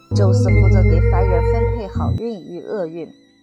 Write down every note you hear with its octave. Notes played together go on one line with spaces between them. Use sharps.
G#2 B3
A#1 G#2 G#3 C7
A#4
F2 A#2